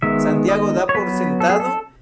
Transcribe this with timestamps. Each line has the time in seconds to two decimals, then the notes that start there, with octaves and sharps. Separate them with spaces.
0.02 D#3 G#3 B3 E5
0.49 D#5
0.89 C#5
0.95 F#3 B3 B4
1.40 A4
1.50 G#4
1.60 A4